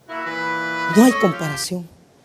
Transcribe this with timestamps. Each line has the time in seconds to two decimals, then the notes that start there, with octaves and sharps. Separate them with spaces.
0.09 A#3 E4 F#4
0.26 A#2 E3 B4
0.93 D#5
1.10 A4 C#5
1.33 F4 G4